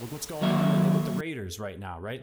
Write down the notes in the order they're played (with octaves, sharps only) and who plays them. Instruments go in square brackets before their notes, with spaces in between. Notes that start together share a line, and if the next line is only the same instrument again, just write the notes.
[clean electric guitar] D#3 F#3 A#3 E5